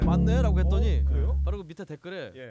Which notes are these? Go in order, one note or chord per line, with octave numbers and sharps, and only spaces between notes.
C#2 F3